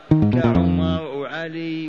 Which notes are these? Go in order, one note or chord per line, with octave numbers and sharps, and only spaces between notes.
D#3
G#2
B2
A#2
F2